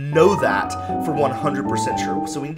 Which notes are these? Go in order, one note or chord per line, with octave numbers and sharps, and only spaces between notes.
F#2 A5
A#5
F#3 C4 D#4 D#6
D#6
F#2 F#5
F#3 C4 D#4 F#5
A2 G5
G3 D4
A2 A5
G3 D4 G5
D#3